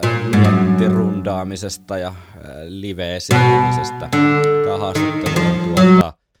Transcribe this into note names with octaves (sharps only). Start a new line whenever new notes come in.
A#2
G#2
F#2
B2
D3
D#3
D#3
F3
F#3